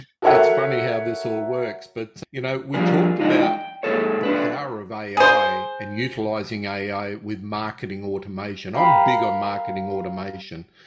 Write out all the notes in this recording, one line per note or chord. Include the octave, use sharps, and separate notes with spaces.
F#4 A4 A#4 C#5 E5 F#5
F3 G3 D4 G#4 A#4
E3 G#3 C4 D4 D#4 F4
G5
G#2 F#3 G#4 A4 C#5
A3 D4 B4
G#4 C5
A#4 F5 G5 B5